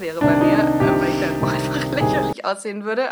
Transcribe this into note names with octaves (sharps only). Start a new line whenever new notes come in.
C2 C3 D#3 D4
D#4
C2 C3 D#3 G4
C2 C3 D#3
C2 C3 D#3 G#4